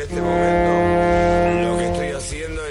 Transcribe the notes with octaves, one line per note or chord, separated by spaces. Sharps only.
G#2 F3